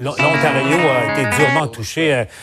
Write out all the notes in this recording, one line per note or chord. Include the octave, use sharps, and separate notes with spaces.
C#3 E4
A#3
C#3
E3
C#4
C#3 D#4
C#3
G#3
G#3
B3
B2 C#4